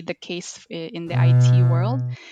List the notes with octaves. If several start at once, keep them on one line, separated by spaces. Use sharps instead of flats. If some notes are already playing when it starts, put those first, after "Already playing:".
B2